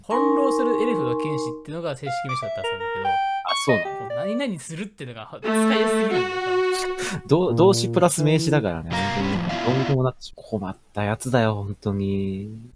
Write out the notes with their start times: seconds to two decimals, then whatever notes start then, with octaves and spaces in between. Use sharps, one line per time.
0.10 D#4 A#4 G#5 C6 C#6
2.07 F5
2.29 D6
2.42 E5
2.63 A#4
2.80 A#4
3.04 G5
3.49 C#6
3.69 D#5
3.85 G4
4.10 D5
5.44 A3
6.12 F#4
7.48 A#2
8.18 E3
8.91 C3 F#3 A#4 F5 A#5
9.20 C#4 B4
9.35 A2 F3
9.49 B3 E4 F4 D5 E5 F5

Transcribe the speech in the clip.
翻弄するエルフの剣士っていうのが正式名称だったんだけど、あ、そうなの。こう何々するっていうのが使いやすすぎるんだよ、多分。動動詞プラス名詞だからね、本当になんかどうにでもなってしまう困ったやつだよ、本当に。